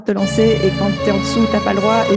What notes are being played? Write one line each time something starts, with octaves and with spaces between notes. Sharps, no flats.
D2 C#3 E3 A3 D5
E2 C#3 F#3 A3 C#5
G#2 E3 B3 C#5